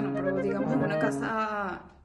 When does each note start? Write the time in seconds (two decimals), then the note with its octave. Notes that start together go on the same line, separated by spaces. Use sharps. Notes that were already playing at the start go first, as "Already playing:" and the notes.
Already playing: C#3
0.14 D#5
0.25 C#5
0.36 C5
0.47 A#4
0.58 C#3 C5
0.66 D#3
0.69 C5
0.73 C#3
0.80 D#3 C#5
0.91 D#5
1.02 C#3